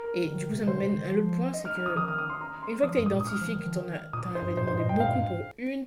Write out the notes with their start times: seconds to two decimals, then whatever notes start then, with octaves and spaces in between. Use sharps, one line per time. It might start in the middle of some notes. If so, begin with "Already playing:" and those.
Already playing: A#4
0.25 D#3
0.39 D#3
0.53 C3
0.67 D#3 C5
0.83 C3
0.97 D#3
1.11 F3
1.54 D#5
1.65 F6
1.75 F6
1.86 F3 D#6
1.97 D#3 D#6
2.08 F6
2.18 D#6
2.30 C6
2.41 A#5
2.63 C6
2.84 F3 D#6
2.98 G2
3.06 D#6
3.13 A#2
3.21 D#6
3.27 F6
3.41 F3
3.56 D#3
3.66 F3
3.76 D#3
4.13 A#2 D#6
4.35 C5
4.42 G2
4.55 A#2 C5
4.67 G2 C5
4.79 A#2 D#5
4.89 G5
4.92 G2
5.00 A#2 F5
5.16 G2